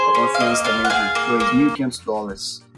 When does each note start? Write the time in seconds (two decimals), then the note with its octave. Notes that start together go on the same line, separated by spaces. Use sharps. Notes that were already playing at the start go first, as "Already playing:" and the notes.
Already playing: G#4 C5
0.15 C#4
0.34 F5
0.40 A#3 D#5
0.64 F4 F5
0.85 F#5
0.90 G#4 F5
1.15 A#3
1.40 A#3